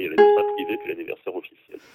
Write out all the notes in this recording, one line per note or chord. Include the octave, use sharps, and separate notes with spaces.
G#4